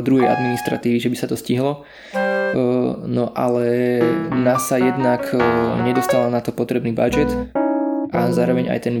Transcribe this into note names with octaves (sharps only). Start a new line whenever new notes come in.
F#5 G#5 D6
G3 C5
E3
C3
D6
F#3
D#4
C#4
E2
F#3
F#4
C#5
B1 G#3 B3 B4
C#4 D#4 E4
F3 B4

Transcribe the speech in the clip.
druhej administratívy, že by sa to stihlo. E, no ale NASA jednak e, nedostala na to potrebný budget a zároveň aj ten